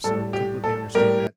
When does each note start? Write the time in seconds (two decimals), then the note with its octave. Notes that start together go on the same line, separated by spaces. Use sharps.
0.04 A2 G3 A4
0.33 G4
0.64 A4
0.95 A2 G3 G4 A#4